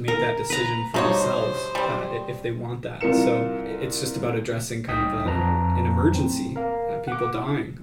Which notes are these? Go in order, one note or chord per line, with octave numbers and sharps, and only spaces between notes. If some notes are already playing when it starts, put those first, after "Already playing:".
A#4
B4 A#5
G2 B2 F3 D#4 C5 C#5 D#5
G3 C4
C2 F4 A#4 C#7 E7
C2 D#4 D#5 G5 D#6 B6
F2 F3 B4 A5 A#5
A2 C4
A#4 F5
F#5 D6
E4